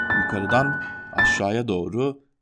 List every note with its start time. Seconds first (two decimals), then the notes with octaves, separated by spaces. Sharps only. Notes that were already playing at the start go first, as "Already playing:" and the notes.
Already playing: F#6 A6
0.10 A6
0.30 F#6
0.50 F#6
1.18 A6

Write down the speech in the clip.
Yukarıdan aşağıya doğru